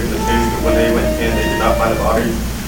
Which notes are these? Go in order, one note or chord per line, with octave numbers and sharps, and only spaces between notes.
A4
D#4
D#4
A#5
D5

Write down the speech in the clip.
from the tomb, but when they went in, they did not find the body